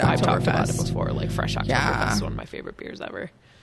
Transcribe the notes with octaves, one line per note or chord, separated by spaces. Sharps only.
G#1 B2 E3 F3